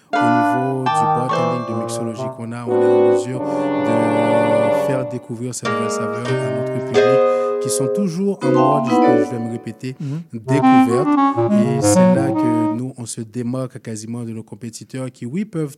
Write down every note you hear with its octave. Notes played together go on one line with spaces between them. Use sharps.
D4 B4 F5
D#3 G5 A5 D6
E3 C5 D5 C#6
A#2
C3
B3 C4 D4 F#4
G2 C#3 F#3 D4
G#3 A#3
C3 D#4
B3 G#4 C5 D#5
B3 D#4 F#4 B4 C5
E5 F5 G5 A5 C6
A#3
B3 D#4 E4 B4 F#5 B5
D4 F#4 A4 C#5 D5
C3
C4
F#4
D4
C#4
A#2
G#3
C#3
G#2
F#3
A2
D#4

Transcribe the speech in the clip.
au niveau du bartending de mixologie qu'on a, on est en mesure de faire découvrir ces nouvelles saveurs à notre public qui sont toujours en mode, je, peux, je vais me répéter, découverte. Et c'est là que nous, on se démarque quasiment de nos compétiteurs qui, oui, peuvent